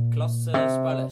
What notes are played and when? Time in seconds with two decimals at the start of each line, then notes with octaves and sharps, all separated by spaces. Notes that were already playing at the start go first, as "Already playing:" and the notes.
Already playing: A#2
0.54 C3